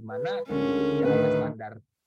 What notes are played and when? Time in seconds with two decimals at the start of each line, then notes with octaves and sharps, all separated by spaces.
0.11 B4
0.49 D2 G#3 A3 C#4 A#4
1.05 A2 D#3 B4